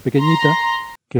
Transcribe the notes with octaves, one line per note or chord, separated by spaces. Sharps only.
A#5 C6